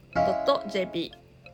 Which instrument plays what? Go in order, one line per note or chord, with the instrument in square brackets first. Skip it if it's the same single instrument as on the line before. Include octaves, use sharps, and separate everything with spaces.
[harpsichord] G#3 C#4 E4 E5 F5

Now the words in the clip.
ドット JP、